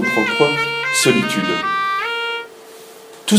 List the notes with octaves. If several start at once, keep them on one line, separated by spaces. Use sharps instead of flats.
C5
A#4
A#4
C5
F4
D#4
D#4
G4
A#4